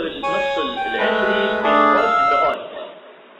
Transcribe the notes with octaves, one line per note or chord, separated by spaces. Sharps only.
C#5 G#5
G5
G#3 A3 B4
A3 D4 G#4
F5 E6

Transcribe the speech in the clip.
بالنص العبري بمؤد مؤد